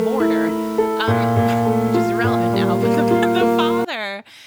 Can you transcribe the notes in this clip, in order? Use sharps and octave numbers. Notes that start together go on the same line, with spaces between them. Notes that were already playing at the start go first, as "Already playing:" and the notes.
Already playing: A3 A#4
E4
E4
A4
A#2
A#2
A3
F4
A#2
G3
A#3
F4
A#3